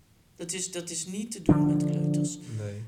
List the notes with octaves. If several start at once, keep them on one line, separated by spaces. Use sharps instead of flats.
D3 F3 D4